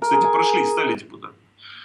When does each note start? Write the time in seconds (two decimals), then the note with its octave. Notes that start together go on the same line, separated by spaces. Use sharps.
0.02 A#4
0.13 G#4
0.24 G#5